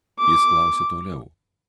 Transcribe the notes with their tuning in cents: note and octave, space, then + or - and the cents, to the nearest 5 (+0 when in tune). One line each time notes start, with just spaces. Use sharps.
D6 -5